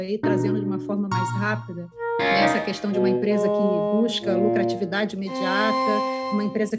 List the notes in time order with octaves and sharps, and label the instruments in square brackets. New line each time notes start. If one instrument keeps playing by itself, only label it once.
[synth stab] B2 D#4 [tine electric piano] D4 F#4
[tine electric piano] A#2 [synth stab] A#5 C#6 F6
[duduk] A#4
[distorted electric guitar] C#4 F4
[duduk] D#4
[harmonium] B2
G#3
A#2
[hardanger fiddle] C4 C6